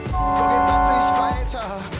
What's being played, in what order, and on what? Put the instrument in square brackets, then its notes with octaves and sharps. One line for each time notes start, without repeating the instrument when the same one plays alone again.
[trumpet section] G3 C#4 F#5 A5 C6